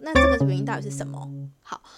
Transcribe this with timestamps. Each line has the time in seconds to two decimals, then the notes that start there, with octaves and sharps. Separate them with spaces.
0.15 D2 C4 C#5 D6 A6
0.40 C#3